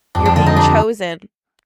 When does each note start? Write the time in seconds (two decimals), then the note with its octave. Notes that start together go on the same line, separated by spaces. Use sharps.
0.15 F2 D4
0.26 D4
0.35 D3 F4
0.46 D#4
0.56 G3 D4